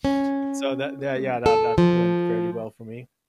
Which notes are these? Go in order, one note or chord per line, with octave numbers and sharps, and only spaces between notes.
C#4
A4
F3